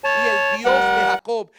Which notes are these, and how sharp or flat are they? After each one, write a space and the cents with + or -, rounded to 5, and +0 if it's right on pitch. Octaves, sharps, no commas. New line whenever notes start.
C#5 -5 A5 -20
G3 -15 A#4 +35 F#5 -10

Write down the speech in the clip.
y el Dios de Jacob.